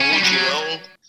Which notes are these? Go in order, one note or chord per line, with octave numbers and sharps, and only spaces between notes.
C#4
G3
F#3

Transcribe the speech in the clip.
mutirão